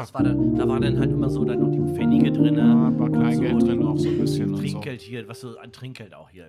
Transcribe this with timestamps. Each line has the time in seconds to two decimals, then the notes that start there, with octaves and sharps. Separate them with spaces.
0.19 C2 D4
0.38 A#2 D#4
0.54 F4
0.59 A#2 G4
0.79 C2 G4
0.98 D3 G#4
1.19 D3
1.26 G4
1.39 D2
1.52 F4
1.59 D3
1.78 F2 F4
1.99 D#3 A#3
2.12 D4
2.18 D#3 C4
2.38 D#3 D4
2.59 D#2 A#3
2.79 D#3
2.86 C4
2.99 D#3
3.12 A#3
3.19 D#2
3.38 F2 C4
3.49 A#3
3.58 F2 C4
3.78 D3 D#4
3.98 F2
4.19 D3 G4
4.39 G2
4.59 G2